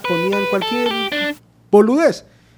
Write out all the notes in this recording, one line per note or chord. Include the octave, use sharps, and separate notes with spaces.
B4
B4
A4
A4
G4
D4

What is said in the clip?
ponían cualquier boludez.